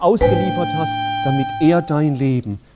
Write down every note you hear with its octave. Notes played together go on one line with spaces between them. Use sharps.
A2 D4 B4 C5 G5 G#5